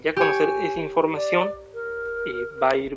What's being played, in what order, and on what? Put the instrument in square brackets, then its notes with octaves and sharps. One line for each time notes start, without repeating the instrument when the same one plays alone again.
[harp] G4 C#5 [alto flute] G#5
[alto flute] D5
A#4